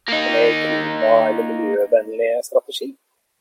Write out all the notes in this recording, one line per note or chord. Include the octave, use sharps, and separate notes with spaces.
A#3 D#4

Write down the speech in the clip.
en mer klima- eller miljøvennlig strategi?